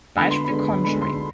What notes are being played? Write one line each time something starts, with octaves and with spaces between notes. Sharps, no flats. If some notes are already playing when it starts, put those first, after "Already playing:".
D3 G#3 B3 B5
C6
B5
D3 G#3 B3
D3 G#3 B3 B5
C6